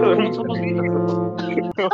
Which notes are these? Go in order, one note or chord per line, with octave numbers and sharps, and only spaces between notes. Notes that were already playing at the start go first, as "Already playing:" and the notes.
Already playing: B2 F4 A4
A2 F3
A2 F3